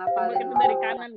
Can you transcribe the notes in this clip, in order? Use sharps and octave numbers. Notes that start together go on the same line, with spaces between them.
G4 C5 F5
G5
G#5
G4 C5 G5